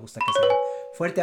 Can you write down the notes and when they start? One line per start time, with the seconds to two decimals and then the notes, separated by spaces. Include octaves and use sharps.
0.21 B5
0.28 C#6
0.35 C#5
0.43 B4
0.50 G#5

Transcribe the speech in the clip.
gusta que sean. Fuerte